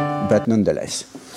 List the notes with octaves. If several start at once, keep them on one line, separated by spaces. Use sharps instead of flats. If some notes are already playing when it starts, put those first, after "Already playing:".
Already playing: D3 D5 F#5 G5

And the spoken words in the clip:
but nonetheless.